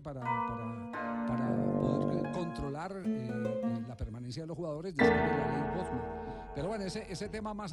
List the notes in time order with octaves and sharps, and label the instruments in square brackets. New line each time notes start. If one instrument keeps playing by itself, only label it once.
[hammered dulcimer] A#3 B4
A#2 D3 F4
[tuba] G1
[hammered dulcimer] G#5
[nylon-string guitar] A3
B3
C5
A#3
[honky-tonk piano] E2 A3 A#3 D4 A6 B6